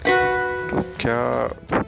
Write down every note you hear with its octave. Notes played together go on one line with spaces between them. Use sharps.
F#4 B4 F#5